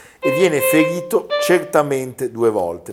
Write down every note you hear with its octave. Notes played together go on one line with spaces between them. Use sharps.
C5
C5
D5